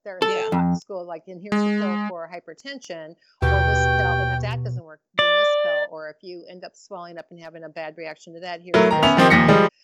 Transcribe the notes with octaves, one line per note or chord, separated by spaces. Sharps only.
A4
F2
G#3
D#2 B2 G4 G5 C#6
D5
F#3 A3 E4 A#4
D#3 A#5
B3 C#4 E5 F7
D#3 F3 C4 G4
D#2 A#2 F3 A#6 B6 C#7
F3 G3 G#3